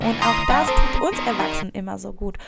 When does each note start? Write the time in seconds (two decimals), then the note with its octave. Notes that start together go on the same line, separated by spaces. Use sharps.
0.01 D2 E3
0.22 A#5 C6 D#6
0.50 G2 F#5
0.67 C4 D4 A4 C5
1.13 B2 D#3
1.39 D#3 G3 A#3 D#4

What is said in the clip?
Und auch das tut uns Erwachsenen immer so gut.